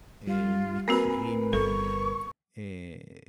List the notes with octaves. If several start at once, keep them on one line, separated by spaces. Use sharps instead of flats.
G3 F4
A#3 C4 F#4 A#4 B4 G#5
G1 A4 C#6